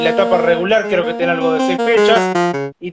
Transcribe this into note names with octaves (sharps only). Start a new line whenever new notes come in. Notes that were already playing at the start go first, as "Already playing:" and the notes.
Already playing: A#3
G#3
A#3
C4
C4
C4
A#3
G#3
F#3
F3
C#3